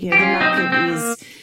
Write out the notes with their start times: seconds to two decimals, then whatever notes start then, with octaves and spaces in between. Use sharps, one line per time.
0.12 G4
0.17 C#4 F4
0.41 C4 D#4
0.57 C4
0.72 C4
0.88 A#3